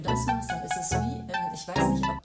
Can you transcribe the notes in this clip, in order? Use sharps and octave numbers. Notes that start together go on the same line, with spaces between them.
C#2 B2 F#3 A3 A5 B5
G5 A5
F#5 G#5
F#5 G#5
E2 B2 F#3 A3 F#5 G#5
G5 A5
C#2 C#3 E3 G3 C4 G#5 A#5
A5 B5